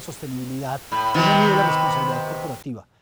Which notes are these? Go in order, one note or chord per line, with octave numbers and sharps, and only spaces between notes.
A2 B5
C3 D#3 B3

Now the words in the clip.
sostenibilidad, cómo mido la responsabilidad corporativa.